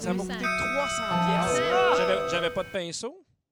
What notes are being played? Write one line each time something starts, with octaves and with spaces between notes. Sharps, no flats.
F#3
E5 D#6 G6 C#7 D#7
E6
F3 A5
B3 G6